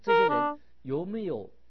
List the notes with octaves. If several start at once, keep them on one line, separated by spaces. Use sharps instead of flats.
A#4
D4